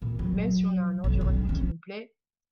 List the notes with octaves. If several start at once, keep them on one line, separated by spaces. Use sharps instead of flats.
A#2
F#3
F#1 B1
D4
F3 C#4